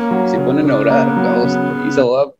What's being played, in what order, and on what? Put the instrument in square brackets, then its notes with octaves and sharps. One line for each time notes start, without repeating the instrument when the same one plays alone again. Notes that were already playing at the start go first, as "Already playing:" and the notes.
Already playing: [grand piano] A#3 [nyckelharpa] C#4
[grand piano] F#3
C#3
[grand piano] C#3 [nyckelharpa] D4
[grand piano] A#3
[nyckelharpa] B3
[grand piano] F#3
[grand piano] C#3 [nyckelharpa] B3
[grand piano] C#3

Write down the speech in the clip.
Y se ponen a orar, causa. Y esa